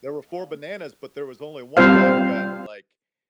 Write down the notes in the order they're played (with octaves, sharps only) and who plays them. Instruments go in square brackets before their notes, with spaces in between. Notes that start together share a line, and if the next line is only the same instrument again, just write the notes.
[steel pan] G3 C4 F4 C5 F5